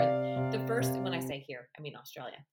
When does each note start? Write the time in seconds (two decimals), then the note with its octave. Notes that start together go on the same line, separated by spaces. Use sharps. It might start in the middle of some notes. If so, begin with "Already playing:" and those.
Already playing: C3 D5 F5
0.36 C3
0.80 C3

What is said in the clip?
And the first, when I say here, I mean Australia.